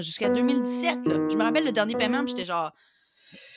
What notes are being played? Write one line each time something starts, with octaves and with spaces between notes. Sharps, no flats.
B3
D#3
B3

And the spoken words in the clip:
jusqu'à 2017. Là. Je me rappelle le dernier paiement, puis j'étais genre.